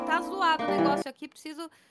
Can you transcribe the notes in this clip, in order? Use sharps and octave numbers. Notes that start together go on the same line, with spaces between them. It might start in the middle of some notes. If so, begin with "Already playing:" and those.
Already playing: A#3 C4 D4 E4
A#3
G3
E3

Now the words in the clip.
Tá zoado o negócio aqui, preciso